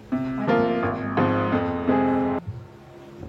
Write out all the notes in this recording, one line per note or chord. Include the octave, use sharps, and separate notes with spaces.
C3
F3 A#3 F4 A#4
G#1
G#2 F3 C4
F2
C3 G#3 C4 G#4